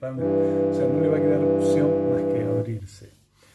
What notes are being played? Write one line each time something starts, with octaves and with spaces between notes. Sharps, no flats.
G2 E3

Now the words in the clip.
O sea, no le va a quedar opción más que abrirse.